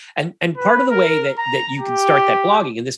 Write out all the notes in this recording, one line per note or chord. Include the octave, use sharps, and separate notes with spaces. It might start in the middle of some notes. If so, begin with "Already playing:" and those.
B4
A#4
A#5
G4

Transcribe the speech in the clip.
and and part of the way that that you can start that blogging and this